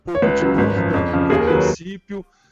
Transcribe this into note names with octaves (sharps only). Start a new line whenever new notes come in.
C#5
C#2 B4
C#3 F#3
G#1
F#2 F3
F2
C#3 F3
D#2 G#4
A#4
D#3 F#3 B4
C#5